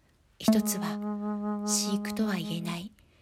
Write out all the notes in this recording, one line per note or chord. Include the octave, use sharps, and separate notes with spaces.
G#3 A3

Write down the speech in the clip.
一つは、飼育とは言えない